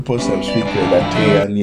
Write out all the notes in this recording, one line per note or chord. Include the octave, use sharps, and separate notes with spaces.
E3 G3 B3 C#4
D5
G#2 D4 D5 G5 A5
E3 A#3 E5 F#5
F3 F#3 E4 G5
D#3 E3 A3 D4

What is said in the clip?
poți să-mi spui că la 3 ani